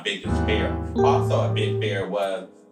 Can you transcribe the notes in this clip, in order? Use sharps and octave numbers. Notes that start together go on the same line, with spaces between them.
D#2 G#2 E3 B3
A2 A#3 G4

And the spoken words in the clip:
biggest fear. Also, a big fear was